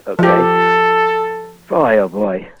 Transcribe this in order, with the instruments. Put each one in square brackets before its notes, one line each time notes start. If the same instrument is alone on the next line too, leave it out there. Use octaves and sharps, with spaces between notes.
[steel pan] F3 G4 [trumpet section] A4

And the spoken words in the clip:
Okay. Boy, oh boy.